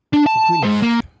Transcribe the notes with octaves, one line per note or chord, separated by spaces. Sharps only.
D4
A5
G#2 C5
A#3